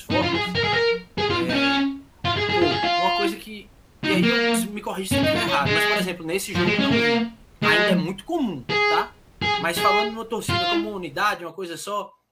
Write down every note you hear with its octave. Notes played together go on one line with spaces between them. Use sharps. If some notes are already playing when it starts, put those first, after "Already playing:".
D#4
F4
G#4
A#4
G#4
A#4
G#4
F4
D#4
C#4
F4
G#4
G#4
F4
G#4
F4
D#4
A#3
C#4
D#4
F4
C#4
G#3
F3
G#3
C#4
A#3
G#3
G#4
G#4
G#4
F4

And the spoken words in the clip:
formas, é, pô, uma coisa que. E aí, eu, se me corrija se eu estiver errado, mas, por exemplo, nesse jogo eu não vi. Ainda é muito comum, tá? Mas falando numa torcida como unidade, uma coisa só,